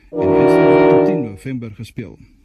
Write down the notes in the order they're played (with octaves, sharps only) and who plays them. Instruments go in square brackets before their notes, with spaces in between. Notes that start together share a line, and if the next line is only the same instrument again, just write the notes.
[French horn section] D#3 E3 D4 F#4 A#4